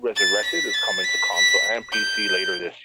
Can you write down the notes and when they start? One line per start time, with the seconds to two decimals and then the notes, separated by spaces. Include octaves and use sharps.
0.16 A6
0.44 B6
0.74 A6
1.04 B6
1.34 B6
1.92 G6